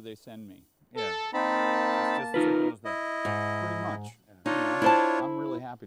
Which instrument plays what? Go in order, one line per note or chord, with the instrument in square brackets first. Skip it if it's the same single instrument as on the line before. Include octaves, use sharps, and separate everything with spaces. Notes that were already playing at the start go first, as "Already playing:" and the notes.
[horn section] A4
[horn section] A#3 A5 [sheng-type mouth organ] C4 D#4 B5
[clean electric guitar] D#4 F4 B4 [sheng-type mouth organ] A#4
[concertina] E4 D#5
[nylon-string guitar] G#2
[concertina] D4 F4 C#5 [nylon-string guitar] D#4
[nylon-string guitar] E4 C5 A5